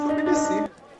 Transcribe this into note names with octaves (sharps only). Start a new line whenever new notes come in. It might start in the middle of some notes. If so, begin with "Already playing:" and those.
Already playing: D4
D#4
D4
D#4
D4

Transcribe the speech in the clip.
que obedecer.